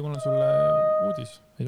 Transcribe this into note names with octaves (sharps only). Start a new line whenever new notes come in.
D#5